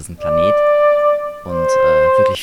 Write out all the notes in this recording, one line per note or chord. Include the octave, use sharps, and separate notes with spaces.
D5
C5